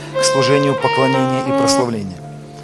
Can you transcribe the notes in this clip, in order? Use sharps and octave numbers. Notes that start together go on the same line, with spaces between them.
C5
A#4
C4
C#4